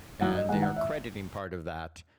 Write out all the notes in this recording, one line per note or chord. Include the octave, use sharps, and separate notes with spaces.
F#2 F#5
D#5
D#3 G#3 F#5
F#5
E5